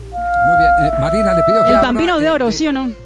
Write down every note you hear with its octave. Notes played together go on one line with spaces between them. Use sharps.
F5
E5